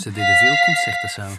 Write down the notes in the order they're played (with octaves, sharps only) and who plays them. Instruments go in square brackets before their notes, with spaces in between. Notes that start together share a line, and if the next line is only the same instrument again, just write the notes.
[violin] F5 B6